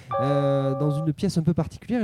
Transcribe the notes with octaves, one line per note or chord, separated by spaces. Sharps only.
C#5 G5 D6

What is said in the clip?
dans une pièce un peu particulière.